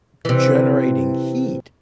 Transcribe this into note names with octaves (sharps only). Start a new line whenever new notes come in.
C3 E3